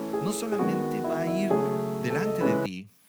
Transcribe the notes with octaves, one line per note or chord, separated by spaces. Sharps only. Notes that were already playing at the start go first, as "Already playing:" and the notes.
Already playing: E3 A3 C#4
G#4
G#4
D#3 G#3 B3 F#4
E4
E4
C#3 F#3 A3 G#4
A4
D#5
C#3 E3 G#3 C#4 B4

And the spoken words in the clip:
No solamente va a ir delante de ti